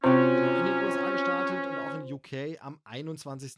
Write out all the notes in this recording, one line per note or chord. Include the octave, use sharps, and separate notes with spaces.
C3 C#4 F4 F#4 C5 G5